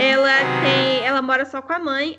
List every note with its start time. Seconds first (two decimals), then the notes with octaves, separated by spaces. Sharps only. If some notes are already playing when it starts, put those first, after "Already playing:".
Already playing: G#4
0.34 C3 D#3 F#3 B3